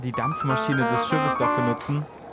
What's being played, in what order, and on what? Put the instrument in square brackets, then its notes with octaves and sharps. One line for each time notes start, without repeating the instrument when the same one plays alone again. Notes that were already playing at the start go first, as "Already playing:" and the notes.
[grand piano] C#6
D6
D#6
E6
[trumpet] A3 [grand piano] D#6 F6
[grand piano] F6 G6
[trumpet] A#3
[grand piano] C#6 D#6
[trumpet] C4
[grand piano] D#6
D6
C#6
[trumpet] D4 [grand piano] C6 D6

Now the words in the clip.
die Dampfmaschine des Schiffes dafür nutzen.